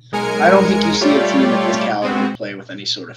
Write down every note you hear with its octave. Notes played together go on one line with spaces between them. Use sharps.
B1 G#3 A#4 G#5 C#7
G3 A3 F4 G4 C#5 D5
G#3 B3 C4 F#4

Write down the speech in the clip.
I don't think you see a team at this caliber play with any sort of